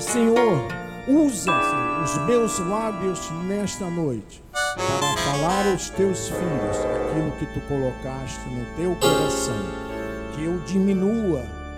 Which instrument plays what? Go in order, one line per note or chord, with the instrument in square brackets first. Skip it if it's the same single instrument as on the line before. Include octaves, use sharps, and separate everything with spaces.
[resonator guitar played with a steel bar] F#3 G#3
F4 A#4 C#5
F3
[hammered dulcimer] D4 E4 G5 [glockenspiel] D6 E7
[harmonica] D5 F#5
F#3 C#4
A5 C6
F3 E4
C#4
B3 C4
[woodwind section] D#2 G#2 B2
[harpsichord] C#4 F4 G4 G#4 C5